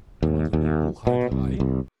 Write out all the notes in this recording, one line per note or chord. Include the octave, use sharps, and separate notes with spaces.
D#2
D#2
B2
C2
C2